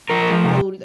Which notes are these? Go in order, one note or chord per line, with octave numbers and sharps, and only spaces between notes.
F3 A#4
C3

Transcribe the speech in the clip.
de un adulto.